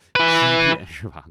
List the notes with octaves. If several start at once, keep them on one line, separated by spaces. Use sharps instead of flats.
E3 B4